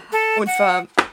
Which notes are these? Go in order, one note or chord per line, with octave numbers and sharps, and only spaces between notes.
A4
F#5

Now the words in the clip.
Und zwar